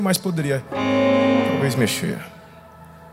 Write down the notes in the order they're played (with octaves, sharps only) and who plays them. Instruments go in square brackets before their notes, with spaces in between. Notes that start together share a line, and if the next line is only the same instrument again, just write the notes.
[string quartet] G#2 G3 G#3 [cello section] A#3 C4 [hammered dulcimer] G#4 C#5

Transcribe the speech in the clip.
mais poderia talvez mexer.